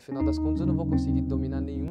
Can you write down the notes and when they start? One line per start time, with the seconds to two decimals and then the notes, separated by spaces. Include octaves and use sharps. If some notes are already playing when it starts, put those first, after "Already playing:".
0.12 C#4
0.20 D#2 D#4
0.38 D#4
0.56 C#3 F#3 C#4
0.93 D#2 C4